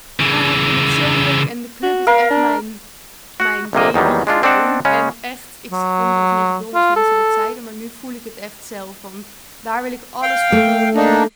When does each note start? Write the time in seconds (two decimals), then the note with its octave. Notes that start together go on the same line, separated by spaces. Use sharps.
0.20 C#3 E3
1.83 F#4
2.07 A#4 F5
2.30 D4
3.40 F#4 F#5
3.73 A#1 C3 A#3 D#5
3.94 E2 D#3 F#3 G3
4.27 G#3 D4 F4
4.43 C4 D4 D5 D#5 F#5 A5
4.85 C#3 G#3 C#4
5.71 F#3
6.75 F4
6.96 A4
10.23 F5 G5
10.52 A3
10.95 A#3 D4 D#4